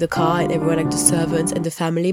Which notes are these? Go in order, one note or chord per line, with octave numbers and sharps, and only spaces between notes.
G5
D3 F4 F5
G3
D4
D2
D3
G3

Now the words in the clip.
the car and everyone, like the servants and the family.